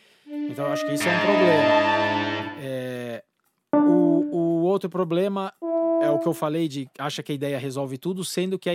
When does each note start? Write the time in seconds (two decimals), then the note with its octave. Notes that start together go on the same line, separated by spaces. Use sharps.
0.25 D4
0.59 D#5
1.01 G#2 E4 D#5 A5
3.73 D4
5.63 E4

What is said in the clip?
Então, eu acho que isso é um problema. É... O, o outro problema é o que eu falei de acha que a ideia resolve tudo, sendo que a